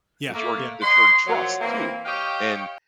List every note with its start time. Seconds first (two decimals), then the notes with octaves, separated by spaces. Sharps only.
0.34 A3 A#3
0.82 C#5 D#5 F#5 C6
1.26 A#2 F3 F#3
1.61 E3 A#3 C4
2.05 G4 C#5 D#5 F5 G5